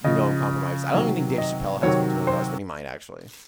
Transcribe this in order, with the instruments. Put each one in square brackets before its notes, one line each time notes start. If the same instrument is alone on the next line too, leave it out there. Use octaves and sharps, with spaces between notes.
[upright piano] C#3 F3 D#5
C3 D#3 F#3
D#5
C3 D#3 F#3 C#5
C5